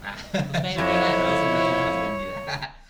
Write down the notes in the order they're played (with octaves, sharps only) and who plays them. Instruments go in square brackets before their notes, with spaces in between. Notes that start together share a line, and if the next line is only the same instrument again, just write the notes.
[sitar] F2 [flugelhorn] E4 [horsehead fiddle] C#5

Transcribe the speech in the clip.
Ah, Ustedes yo creo que por díganos, eso no es la pero- más vendida.